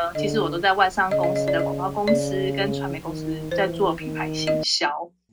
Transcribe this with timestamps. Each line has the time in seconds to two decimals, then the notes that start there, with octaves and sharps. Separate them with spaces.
0.15 D3 D#5
1.11 C#3 D#5
1.23 D#5
1.36 D#5
1.48 D5
1.59 D#5
2.08 C#3 D5
3.04 D#3
3.51 E3 C5
4.00 D#3
4.47 D#5